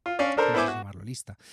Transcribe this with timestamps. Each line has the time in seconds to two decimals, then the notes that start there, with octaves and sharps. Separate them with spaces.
0.06 F4
0.19 C#4 D4 D5 F5
0.37 D4 A4 A#4 C5
0.54 B3 E4 C5 E5 G#5 D6
0.68 F#4